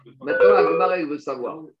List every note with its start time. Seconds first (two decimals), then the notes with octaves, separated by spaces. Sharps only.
0.30 C5
0.40 B4
0.49 A4
0.58 G#4
0.67 A4